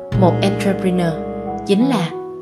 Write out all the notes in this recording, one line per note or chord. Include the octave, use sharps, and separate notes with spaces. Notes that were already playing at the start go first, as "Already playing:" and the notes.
C2 A#2 G#3 D4
G#3
E3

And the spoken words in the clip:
một entrepreneur chính là